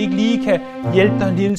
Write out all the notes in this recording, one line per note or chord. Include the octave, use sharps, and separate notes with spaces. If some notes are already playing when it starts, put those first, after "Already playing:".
Already playing: C4
A#2